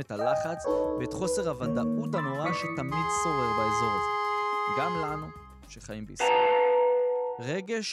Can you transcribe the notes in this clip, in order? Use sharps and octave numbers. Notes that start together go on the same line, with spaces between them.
D#5 G5 G#5
D#4 A4 B4 C#5
B4
D#3 A#3 C#5
B5 C6 D6 E6 A6
E3 D5 C#6 D#6 B6 C#7
G#4 C6
B4 F5 F#5 A5 A#5